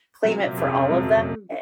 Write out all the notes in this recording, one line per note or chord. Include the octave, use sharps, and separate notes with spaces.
A#2 F#3
C3
F2 C#4 G#4
F#2
F2 F#3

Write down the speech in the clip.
claim it for all of them